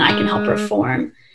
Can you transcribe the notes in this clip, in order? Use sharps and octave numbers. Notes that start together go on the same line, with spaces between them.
G#3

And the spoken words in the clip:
I can help reform.